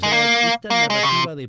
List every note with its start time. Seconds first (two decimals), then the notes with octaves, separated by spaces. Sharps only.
0.03 G#3
0.12 A#3
0.70 A#3
0.90 G#3
1.03 C#3
1.09 C3